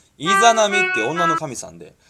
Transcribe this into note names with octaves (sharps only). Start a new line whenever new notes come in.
G4
F#4
E4